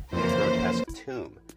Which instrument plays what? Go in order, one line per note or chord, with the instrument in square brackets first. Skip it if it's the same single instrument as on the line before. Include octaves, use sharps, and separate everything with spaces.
[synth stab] F2 [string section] C#3 E3 A#3 [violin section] C5